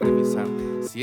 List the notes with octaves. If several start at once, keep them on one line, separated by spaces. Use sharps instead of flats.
B2 G#3 B3